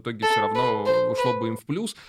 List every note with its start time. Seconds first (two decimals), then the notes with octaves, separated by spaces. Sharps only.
0.23 A4
0.55 B4
0.86 C5
1.18 B4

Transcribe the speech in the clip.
итоге все равно ушло бы им в плюс.